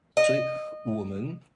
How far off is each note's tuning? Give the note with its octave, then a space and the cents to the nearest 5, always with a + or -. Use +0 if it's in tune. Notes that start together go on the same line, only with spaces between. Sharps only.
D#5 -20